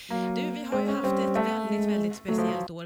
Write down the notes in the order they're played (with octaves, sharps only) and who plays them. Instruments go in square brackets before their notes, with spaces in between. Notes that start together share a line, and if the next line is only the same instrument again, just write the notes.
[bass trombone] F#3 [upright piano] A#3
[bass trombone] G#3 [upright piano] C4
[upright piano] C#4
[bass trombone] G3 [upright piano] C4
[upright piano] A3
[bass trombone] G#3
[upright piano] F#3 [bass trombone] A3
[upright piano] F3
F3